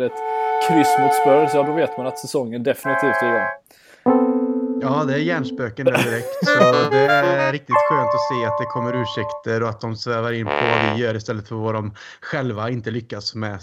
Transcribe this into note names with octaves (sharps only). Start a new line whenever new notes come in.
A4 F#5
C5 C#5 E5 G5 G#5 C6
B3 C4 A4
D4
D#5
D3
G#4
F5
F3
D#4
D5 A5 C6 C#6
D2